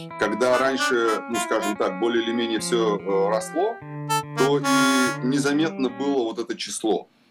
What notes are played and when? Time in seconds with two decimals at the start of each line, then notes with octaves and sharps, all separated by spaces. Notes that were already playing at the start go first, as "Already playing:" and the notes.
Already playing: E3
0.11 E4
0.51 C#4 D4
0.79 D4
0.93 C#4
1.07 E4
1.34 E4 F4
1.62 F4
1.76 C#4
2.17 C#4
2.59 F3
2.99 F3
3.41 G4
3.82 D3
4.10 A4
4.23 D3
4.37 A#3
4.64 C#4 F4
5.06 D3
5.47 G3
5.88 C#4